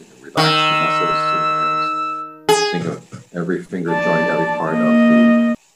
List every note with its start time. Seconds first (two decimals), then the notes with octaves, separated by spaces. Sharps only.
0.37 D#3 E6
2.49 G#4
3.90 D5 A5
4.67 A#3 D#5